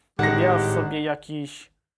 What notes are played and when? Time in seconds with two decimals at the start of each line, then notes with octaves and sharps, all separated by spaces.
0.19 G#1 A2 G3 G#3 G4 F#5 A#6